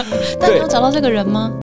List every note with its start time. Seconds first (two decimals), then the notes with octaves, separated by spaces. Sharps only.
0.12 E2 C5 D5
0.40 G#3 B4 C#5
0.69 C3 C5 D5
0.97 G#3
1.26 C3